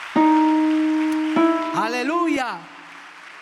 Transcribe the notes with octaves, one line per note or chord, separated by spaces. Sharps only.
D#4
E4